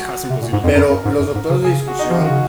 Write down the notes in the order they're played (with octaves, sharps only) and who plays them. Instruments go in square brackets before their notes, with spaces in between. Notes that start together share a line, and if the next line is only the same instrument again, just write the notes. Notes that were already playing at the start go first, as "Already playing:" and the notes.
Already playing: [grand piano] F#4
[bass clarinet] C3
A#2
G#2
F2
[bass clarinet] F#2 [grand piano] A#4
[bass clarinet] F#2
G#2
F#2
G#2
C#3
[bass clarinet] C#3 [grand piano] G#4
[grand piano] F#4
D#4
[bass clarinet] F3 [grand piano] F4
[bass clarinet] D#3
[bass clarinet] C#3 [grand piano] F#4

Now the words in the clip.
Sí, es imposible. Pero los doctores de discusión,